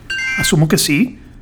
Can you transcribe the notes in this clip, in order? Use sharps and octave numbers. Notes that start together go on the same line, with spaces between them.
G6 F7
C7
G6 D7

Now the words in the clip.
Asumo que sí.